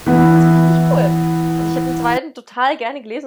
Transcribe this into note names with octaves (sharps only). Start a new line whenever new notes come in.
E3 B3 E4